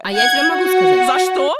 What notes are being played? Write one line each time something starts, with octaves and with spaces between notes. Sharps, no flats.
F#5 G#6
F#4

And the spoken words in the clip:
А я тебе могу сказать. За что?